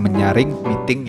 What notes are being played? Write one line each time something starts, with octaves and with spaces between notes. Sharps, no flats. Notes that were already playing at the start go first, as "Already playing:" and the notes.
F#3
E3 G3 G#3 C4
B2 F#3 B3 D4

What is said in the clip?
menyaring meeting